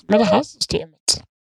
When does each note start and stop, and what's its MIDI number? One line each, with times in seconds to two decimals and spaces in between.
0.11 0.40 75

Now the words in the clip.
med det här systemet.